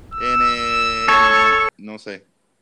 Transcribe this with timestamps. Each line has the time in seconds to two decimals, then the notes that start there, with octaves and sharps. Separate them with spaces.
0.14 E6
1.08 A4 C#5 C#6